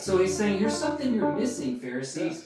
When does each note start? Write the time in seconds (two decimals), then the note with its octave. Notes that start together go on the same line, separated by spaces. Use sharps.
0.06 F2 D3 D4
0.16 F4
0.25 D4
0.35 F4
0.45 D4
0.55 F4
0.64 D4
0.74 F4
0.84 D4
1.11 C#4
1.22 D4
1.34 C#4